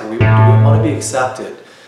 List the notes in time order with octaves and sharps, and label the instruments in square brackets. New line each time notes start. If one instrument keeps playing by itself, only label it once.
[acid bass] A2